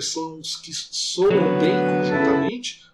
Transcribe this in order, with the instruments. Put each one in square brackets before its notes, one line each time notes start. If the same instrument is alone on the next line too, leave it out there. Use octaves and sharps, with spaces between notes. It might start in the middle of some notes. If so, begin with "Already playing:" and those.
[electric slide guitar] D3 F#3 [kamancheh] B3 B4
[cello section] C#3 E4 A4